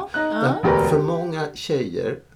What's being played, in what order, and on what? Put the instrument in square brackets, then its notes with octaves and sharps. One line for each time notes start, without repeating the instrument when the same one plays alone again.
[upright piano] D#4 F#6
E1 D2 G4 A#4 B4
G4